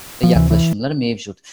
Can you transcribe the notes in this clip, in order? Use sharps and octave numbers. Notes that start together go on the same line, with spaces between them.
F3
D2 C3 E3
E3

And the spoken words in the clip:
yaklaşımlar mevcut.